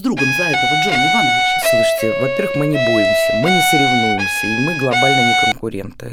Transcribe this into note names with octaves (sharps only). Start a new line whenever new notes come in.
G#5
F#5
F#5
E5
C#5
E5
F#5
G#5
F#5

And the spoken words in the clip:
другом за этого Джона Ивановича? Слушайте, во-первых, мы не боимся, мы не соревнуемся, и мы глобально не конкуренты.